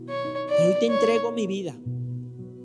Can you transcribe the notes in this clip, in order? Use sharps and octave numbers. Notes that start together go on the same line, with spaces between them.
C#5
D5
C#5